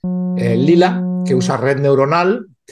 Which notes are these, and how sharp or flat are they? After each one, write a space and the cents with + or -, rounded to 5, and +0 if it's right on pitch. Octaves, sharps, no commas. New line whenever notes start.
F#3 -35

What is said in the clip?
Eh, Lila, que usa red neuronal,